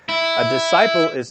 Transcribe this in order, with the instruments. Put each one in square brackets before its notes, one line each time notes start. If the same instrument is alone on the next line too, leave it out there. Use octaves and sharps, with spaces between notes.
[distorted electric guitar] E4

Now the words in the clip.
a disciple is